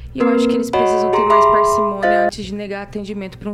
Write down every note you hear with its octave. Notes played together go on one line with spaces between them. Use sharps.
A#3 C4 A#4 B4
F#4 C#5 D#5 F#5 B5
G4 G#4 A#5 C6
G#4 E5 B5 C6 D6
F4 C5 D#5 F5 A6